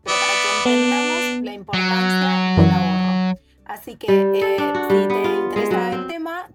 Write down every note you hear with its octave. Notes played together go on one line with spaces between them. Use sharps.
B3 D5 E5
B3 D4
F#3
F#2 E3
G3
A4
D4
F#4
G3
B3
F4
G#3
F#3
C4